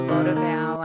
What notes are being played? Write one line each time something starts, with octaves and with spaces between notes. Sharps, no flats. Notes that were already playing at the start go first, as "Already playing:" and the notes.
Already playing: C3
D#3
A#3